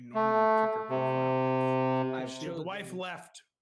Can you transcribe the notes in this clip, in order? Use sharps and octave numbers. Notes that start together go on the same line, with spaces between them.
A3
C3